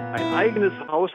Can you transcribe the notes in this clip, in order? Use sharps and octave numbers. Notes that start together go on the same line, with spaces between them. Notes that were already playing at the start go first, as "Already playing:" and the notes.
Already playing: A#2 B3
E4
B3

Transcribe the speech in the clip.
ein eigenes Haus